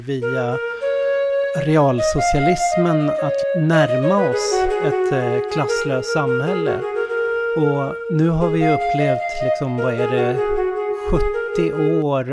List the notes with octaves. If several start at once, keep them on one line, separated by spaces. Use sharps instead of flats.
A#4
A#4
C#5
D#5
F5
F5
F5
D#5
D#5
D#5
D#5
C#5
D#5
D#5
C#5
B4
G#4
F#4
G#4
F#4
G#4
G#4
A#4
A#4
A#4
G#4
F#4
G#4
A#4
A#4
G#4
F5
F5
D#5
F5
D#5
A#4
G#4
F#4
G#4
F#4
G#4
G#4
G#4
A#4
G#4
G#4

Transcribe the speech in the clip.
via realsocialismen att närma oss ett eh, klasslöst samhälle. Och nu har vi upplevt, liksom, vad är det, 70 år